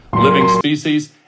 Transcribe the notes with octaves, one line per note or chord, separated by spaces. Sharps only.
A#2 F#3 A#3 C6
C6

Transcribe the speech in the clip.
living species.